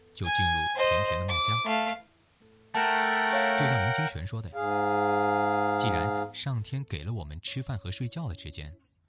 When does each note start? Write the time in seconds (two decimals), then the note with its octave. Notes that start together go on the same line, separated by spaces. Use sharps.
0.24 G#5
0.76 C5 D#5
1.29 D6
1.65 A3 F5
2.75 A3 A#4 F#5 G5 A5
3.33 C#5 F5
4.55 G#2 G#4 F5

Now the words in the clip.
就进入甜甜的梦乡。就像林清玄说的呀：“既然上天给了我们吃饭和睡觉的时间，